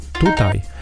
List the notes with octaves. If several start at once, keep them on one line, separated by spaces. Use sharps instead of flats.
F4
D#4
D#4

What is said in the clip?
Tutaj